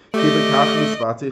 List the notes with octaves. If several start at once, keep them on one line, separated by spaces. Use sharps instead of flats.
A3 G4 D5 D#5